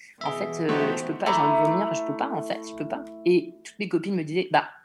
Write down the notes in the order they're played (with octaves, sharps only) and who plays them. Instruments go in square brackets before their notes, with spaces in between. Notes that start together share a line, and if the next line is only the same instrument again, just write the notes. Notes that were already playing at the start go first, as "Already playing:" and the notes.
[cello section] B2 E3 [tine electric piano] G#4 E5
[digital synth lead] A3 [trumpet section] D#4 F#4 G4 [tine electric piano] C5
[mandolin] A3 E4 A#5 D6